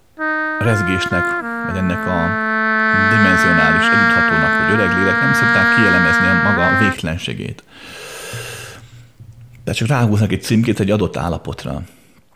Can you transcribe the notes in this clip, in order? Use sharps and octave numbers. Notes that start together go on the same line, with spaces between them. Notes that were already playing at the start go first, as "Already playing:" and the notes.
D#4
F4
F4
A#3
A3
A#3
A3
A#3
C4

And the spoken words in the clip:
rezgésnek, vagy ennek a dimenzionális együtthatónak, hogy öreg lélek, nem szokták kielemezni a maga végtelenségét. Tehát csak ráhúznak egy címkét egy adott állapotra,